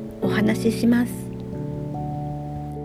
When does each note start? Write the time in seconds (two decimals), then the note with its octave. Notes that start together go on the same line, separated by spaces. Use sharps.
0.22 C#2 B2 F#3 C4 F#4 A4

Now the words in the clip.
お話しします。